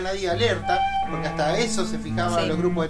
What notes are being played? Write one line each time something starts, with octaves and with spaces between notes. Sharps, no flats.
G#2
G5
E3
A3
A2
F3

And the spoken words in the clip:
nadie alerta, porque hasta eso se fijaban Sí. los grupos de